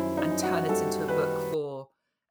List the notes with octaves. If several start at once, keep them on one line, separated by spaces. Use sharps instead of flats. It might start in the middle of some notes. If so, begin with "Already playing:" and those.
Already playing: F#2 D#3 G3 E4 C5
D#4
F#2
F#4
G3 A4
D#3 B4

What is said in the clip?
and turn it into a book for